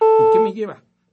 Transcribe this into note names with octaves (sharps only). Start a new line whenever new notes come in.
A4